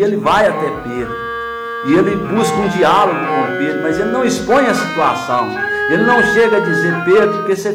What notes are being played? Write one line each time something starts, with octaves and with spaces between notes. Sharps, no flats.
C#3
D#3
B3
A#3
C#3
D#3
F3
D#3
C#3
D#3
F#3
B3
D#4
F4
F#4
G#4
G#4
A#4
G#4
F4
D#4